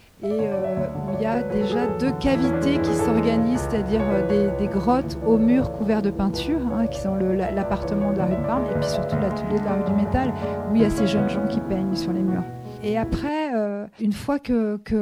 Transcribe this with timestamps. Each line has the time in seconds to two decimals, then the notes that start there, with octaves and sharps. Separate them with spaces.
0.23 E5
0.31 D5
0.39 D3 C#5
0.52 D5
0.58 F#3
0.64 E5
0.77 D2
0.95 D3
1.08 C#5
1.13 F#3 D5
1.32 F#3 B4
1.50 F#3 B4
1.61 A4
1.69 F#3 G#4
1.82 A4
1.87 E2
2.07 D3
2.25 E2
2.34 E4
2.43 E2 C#4
2.53 D4
2.62 G#3
2.75 E4
2.81 E2
2.87 G#4
2.99 E2 A4
3.18 G#3
3.37 C#3
3.55 C#2
3.73 C#2
3.93 C#2
4.00 C#5
4.10 E3 B4
4.29 E3 C#5
4.48 C#2
4.66 C#2
4.85 E3
5.04 D2
5.22 E3 D5
5.31 C#5
5.40 E3 A4
5.49 D5
5.59 C#3 C#5
5.78 G#3
5.96 E3
6.15 E3
6.33 C#2 B4
6.52 C#2
6.70 C#3 C#5
6.83 D5
6.89 C#3
6.95 D5
7.07 C#3 D5
7.26 C#2 D5
7.45 C#2 E5
7.57 D5
7.63 C#2
7.70 D5
7.82 E3 C#5
8.01 E3 C#5
8.14 C#5
8.19 D2 D5
8.31 E5
8.37 D2
8.44 D5
8.56 G#3 D5
8.69 B4
8.75 D2
8.82 D5
8.93 C#3 E5
9.12 D2
9.31 G#3
9.50 D3
9.68 G#3 D5
9.86 F#2
10.05 F#2
10.23 D3
10.42 G#3 D5
10.60 G#3
10.79 D2 E4
10.97 C#3 C#4
11.17 D2 B3
11.34 E3 C#4
11.53 D2 C#4
11.66 E4
11.72 C#3
11.91 E3 E4
12.09 E3
12.27 B2 F#4
12.47 B2
12.65 G#3
12.83 B2
13.02 C#2 E4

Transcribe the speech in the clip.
et euh, où il y a déjà deux cavités qui s'organisent, c'est-à-dire euh, des, grottes aux murs couverts de peinture, hein, qui sont l'appartement de la rue de Parme, et puis surtout l'atelier de la rue du Métal, où il y a ces jeunes gens qui peignent sur les murs. Et après, euh, une fois que,